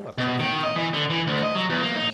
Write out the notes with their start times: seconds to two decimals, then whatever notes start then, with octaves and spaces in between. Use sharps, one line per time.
0.18 B2
0.39 D#3
0.63 D#5
0.76 E3
0.94 D3
1.10 E3
1.27 D2
1.43 D#5
1.55 F#3
1.70 E2
1.82 A#3
1.96 D#4